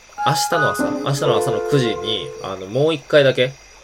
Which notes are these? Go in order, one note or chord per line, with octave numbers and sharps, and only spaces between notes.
G#5 F6
G#4 D#6 F#6
C4 D4
F4 A4 B4